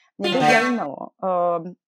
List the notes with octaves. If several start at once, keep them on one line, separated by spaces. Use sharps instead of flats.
F4
F3
D3
A3